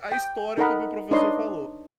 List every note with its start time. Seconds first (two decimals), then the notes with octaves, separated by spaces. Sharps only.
0.12 G5
0.58 D#4 A4 A#4 D#5 F#5 B5
1.11 D4 D#4 B4 C#5 D#5 C6